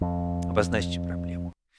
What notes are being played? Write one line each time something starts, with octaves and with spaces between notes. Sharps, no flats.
F2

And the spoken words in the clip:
Обозначьте проблему.